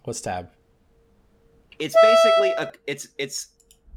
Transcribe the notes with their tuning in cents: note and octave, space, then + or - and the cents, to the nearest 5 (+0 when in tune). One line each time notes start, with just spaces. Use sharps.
E5 +5